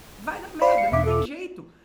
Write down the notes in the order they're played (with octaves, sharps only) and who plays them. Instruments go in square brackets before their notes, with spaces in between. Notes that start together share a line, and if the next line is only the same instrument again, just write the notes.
[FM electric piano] C5 D5 B5 [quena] F5
[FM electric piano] C#7
[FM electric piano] E2 B2 D6 [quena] E5
[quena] A4